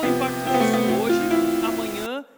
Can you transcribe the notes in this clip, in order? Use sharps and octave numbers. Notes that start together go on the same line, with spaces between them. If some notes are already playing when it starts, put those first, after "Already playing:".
C3 F3 B3
C3 F3 C4
B3
A3
B3
A2 E3 C4
F4
A2 E3 E4